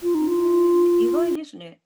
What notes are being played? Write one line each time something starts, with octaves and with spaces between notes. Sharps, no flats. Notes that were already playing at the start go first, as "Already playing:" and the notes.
F4
D#4
F4